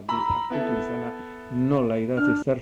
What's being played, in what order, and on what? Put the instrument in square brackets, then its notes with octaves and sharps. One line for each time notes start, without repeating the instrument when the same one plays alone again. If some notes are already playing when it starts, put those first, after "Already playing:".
[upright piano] A#5 B5 E6
B3 E4 A4
[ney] D4 [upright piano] F6